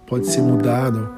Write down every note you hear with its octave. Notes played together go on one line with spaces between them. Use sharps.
D3 G3
E3
D3
D3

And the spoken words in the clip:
pode ser mudado,